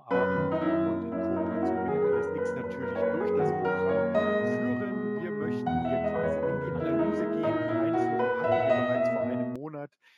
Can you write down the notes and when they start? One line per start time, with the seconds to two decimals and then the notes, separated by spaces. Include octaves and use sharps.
0.10 F#2 B4
0.36 D#3
0.52 D#4
0.61 F#2 E4
0.86 A#3
1.12 F#2 E4
1.36 A#3 D#4
1.51 E4
1.62 F#2 F#4
1.77 A#4
1.87 D#3 G#4
2.04 B4
2.12 F#2 A#4
2.37 A#3 B4
2.63 F#2 B4
2.82 A#4
2.88 A#3
2.95 C#5
3.02 B4
3.14 F#2
3.20 G#4
3.39 D#3 F#4
3.64 F#2 A#4
3.89 A#3 C#5
4.14 G#3 D#5
4.41 B2
4.65 B2
4.91 G#3
5.17 G#3
5.41 B2
5.66 E2 F#5
5.85 E5
5.91 G#3
6.04 D#5
6.15 E2 B4
6.23 C#5
6.42 C#3 B4
6.62 A#4
6.67 E2
6.80 E4
6.92 G#3
6.99 D#4
7.17 A#3 E4
7.43 A#2 D#4
7.68 A#2 E4
7.93 A#3 F#4
8.19 A#3 B4
8.44 A#2 E5
8.52 F#5
8.59 E5
8.70 B2 D#5
8.95 A#3 E5
9.20 B2 D#5